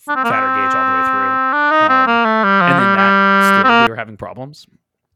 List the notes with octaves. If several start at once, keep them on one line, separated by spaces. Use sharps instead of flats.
D4
C4
A#3
C4
D4
D#4
C4
A#3
A3
G3
F3
G3
G3
C4
A#3